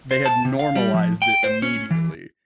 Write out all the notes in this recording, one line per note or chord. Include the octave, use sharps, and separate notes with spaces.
C5
A5
C3
F5
G3
F3
G5
C5
C#4
E3